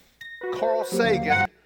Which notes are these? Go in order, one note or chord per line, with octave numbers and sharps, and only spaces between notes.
A#6
F#4 B4
C5
F#3 A#3 G4
D#2 D3 F5
G2 C5 F#5 A#5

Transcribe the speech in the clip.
Carl Sagan